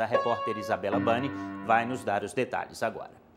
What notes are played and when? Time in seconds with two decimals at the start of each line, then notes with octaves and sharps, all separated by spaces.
0.14 C#5
0.92 G2